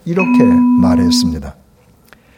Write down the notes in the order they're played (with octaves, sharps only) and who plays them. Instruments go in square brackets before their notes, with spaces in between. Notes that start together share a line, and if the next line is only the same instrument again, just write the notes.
[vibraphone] B3